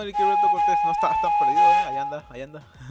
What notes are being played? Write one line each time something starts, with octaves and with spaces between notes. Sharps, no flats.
G#5
G#5
A5
G#5
G#5